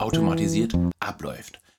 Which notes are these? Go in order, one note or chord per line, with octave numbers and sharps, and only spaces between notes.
E3
F2